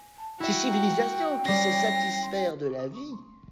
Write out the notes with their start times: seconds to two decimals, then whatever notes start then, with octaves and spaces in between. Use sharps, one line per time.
0.40 E4 F#4 E5 G5
1.45 G3 C#4 A#6 C7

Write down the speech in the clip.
Ces civilisations qui se satisfèrent de la vie